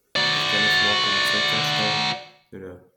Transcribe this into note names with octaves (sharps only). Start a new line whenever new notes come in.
F#4 D5